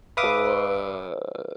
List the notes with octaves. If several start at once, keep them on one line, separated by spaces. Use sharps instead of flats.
B4 E5 F5 D6 D#6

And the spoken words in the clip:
och eh,